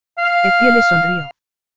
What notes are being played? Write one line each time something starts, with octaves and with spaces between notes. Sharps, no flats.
F5